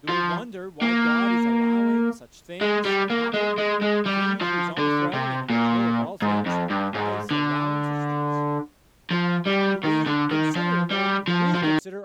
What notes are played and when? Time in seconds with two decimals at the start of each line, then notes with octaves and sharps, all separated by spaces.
0.09 F3
0.81 A#3
2.61 G#3
2.85 G3
3.10 A#3
3.34 G#3
3.58 G#3
3.82 G#3
4.06 G3
4.41 F3
4.78 D3
5.14 C3
5.50 A#2
6.22 G#2
6.46 F2
6.70 G2
6.95 G#2
7.31 D3
9.11 F3
9.47 G3
9.83 D#3
10.06 D3
10.31 D#3
10.56 F3
10.91 G3
11.28 F3
11.54 F3
11.63 D#3